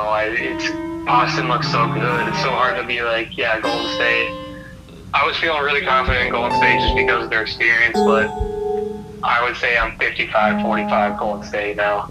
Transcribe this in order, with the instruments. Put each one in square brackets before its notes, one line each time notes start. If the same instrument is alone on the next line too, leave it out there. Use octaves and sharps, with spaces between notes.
[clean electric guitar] D#4 [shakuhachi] E4
[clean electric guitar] D#3
C#3 F3 A4
[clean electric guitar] D#3 F#3 G#3 [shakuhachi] A#5
[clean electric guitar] G4 [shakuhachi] D5
[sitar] D4 C5
[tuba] F#3
G1
[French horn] C3 [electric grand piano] A5
[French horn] G4
[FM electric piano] G#3 G#4 A4 F#5
[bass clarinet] G#3